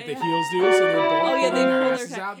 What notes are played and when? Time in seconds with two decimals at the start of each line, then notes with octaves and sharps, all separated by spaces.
0.21 A#5
0.60 F#4 D5
0.96 E4
1.50 C4 F5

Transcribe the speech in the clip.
that the heels do. So they're both Oh yeah, pulling their pull their asses ta- out.